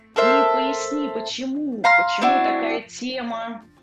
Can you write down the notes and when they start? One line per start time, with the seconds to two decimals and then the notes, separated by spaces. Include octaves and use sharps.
0.16 A4 A#4 C5 E5
1.84 F5 A#5 C6 F6
2.21 C4 D4 E4 F#4